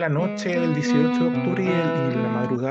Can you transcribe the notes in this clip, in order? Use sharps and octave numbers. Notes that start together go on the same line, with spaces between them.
G#3
B3
B3
C3
E3
A3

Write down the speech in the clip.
la noche del 18 de octubre y, en la madrugada